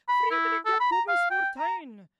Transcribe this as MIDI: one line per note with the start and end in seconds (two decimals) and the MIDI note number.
0.09 0.27 83
0.31 0.58 64
0.66 0.76 69
0.80 0.91 83
0.92 1.02 82
1.08 1.30 77
1.31 1.49 79
1.59 1.76 82